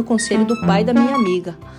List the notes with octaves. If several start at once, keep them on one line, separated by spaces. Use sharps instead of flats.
A#6
A3
E6
F2
C#4
C#6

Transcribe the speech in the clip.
o conselho do pai da minha amiga,